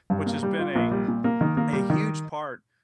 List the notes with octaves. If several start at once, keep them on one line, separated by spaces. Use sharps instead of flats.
G2
A#3
G3
F4
A#1
G3
A#2
A#3
D#3
A#3
G3
D#3